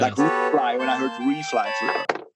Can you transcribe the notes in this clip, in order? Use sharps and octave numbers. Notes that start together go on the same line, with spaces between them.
B3 F#4 G4 A4 B4 C#5
B3
A#3 A5 C6 G6
G5 G6
C#5 A5 B5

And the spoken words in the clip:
Like refly when i heard refly for,